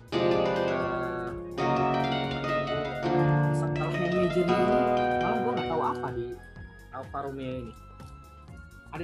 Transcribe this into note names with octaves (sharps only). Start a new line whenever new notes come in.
C3 F3 G#3 D5
D5
B4
C5
C#5
C#3 F#3 A#3 D#5
E5
G5
F5
F#5
F5
D#5 E5
F#5
F5
D3 F3 A#3
E5
D#5
D#5
E5
E5
F5
B2 G#3 B3 E5
F5
G5
G5
F#5